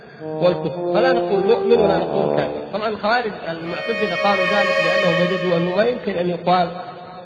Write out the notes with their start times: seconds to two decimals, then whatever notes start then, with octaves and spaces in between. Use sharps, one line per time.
0.20 D#3
0.74 F3
1.32 G4
1.73 E2
2.06 D2
3.63 C#5 D#5